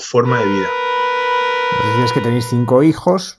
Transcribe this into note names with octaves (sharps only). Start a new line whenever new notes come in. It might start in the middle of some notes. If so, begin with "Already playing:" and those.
A#4 B4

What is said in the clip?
forma de vida. Nos decías que tenéis cinco hijos,